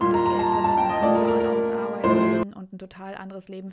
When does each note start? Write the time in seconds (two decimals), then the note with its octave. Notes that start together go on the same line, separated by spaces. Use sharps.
0.01 A#2 G3 C6
0.14 A#5
0.26 A#5
0.39 A5
0.52 A#5
0.64 A5
0.77 G5
0.89 D#5
1.02 A#2 A3 D5
1.15 A#4
1.28 A#4
1.40 A#4
2.03 A2 F3 A3 C5